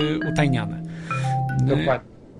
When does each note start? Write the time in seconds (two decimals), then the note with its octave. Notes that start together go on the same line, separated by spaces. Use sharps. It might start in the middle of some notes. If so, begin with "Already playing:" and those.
0.01 D#4
0.21 E3
0.38 F5
1.11 C3
1.24 G5
1.49 F#6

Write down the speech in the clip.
utajniane. Dokładnie.